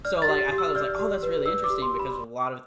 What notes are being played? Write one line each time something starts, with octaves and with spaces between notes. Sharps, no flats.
D5 F6
A6
G4
G4
E6
D5 F6
G4
B4
D5 E6
D6
G4
C6
G4
B5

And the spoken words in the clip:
So like I thought it was like oh that's really interesting because a lot of